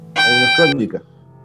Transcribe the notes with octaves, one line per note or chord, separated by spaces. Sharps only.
G5